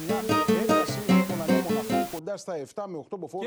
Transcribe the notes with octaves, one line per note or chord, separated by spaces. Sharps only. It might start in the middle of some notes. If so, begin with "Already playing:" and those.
A3
D#4 A#4 D#5
A3
D#4 A#4 D#5
C3
F#3 C4 F#4 C5
C3
F#3 C4 F#4 C5
A3
C4 F4